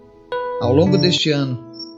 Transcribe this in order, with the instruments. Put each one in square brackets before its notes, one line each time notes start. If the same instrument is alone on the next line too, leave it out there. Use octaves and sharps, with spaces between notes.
[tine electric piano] B4
[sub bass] G2
[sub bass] C#3 [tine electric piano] D4